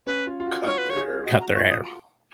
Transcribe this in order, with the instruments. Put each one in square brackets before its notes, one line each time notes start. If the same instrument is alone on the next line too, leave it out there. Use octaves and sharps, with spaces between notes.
[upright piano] C#4 [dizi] B4
[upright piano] F4
F4
F#4
[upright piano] F#4 [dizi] C#5
[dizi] B4
C#5
[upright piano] G#4
[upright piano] F#4 [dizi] D#5
[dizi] A#5
[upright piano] F4 [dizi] C#6
[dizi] D#6